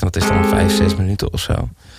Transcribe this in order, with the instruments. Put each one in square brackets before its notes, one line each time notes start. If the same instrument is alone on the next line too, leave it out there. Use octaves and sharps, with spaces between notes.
[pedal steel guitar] G#3 C4 G4 A4